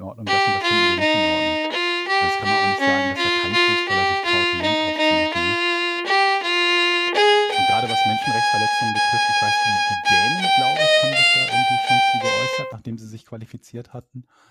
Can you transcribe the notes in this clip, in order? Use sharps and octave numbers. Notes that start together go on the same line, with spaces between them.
G4
F4
D#4
F4
G4
G4
C#4
F4
F4
G4
F4
D#4
D#4
F4
G4
F4
G#4
G5
G5
G#5
G#5
G#5
G5
D#5
F5
G5
G5
C5